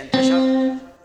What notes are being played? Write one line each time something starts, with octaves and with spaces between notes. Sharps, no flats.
C4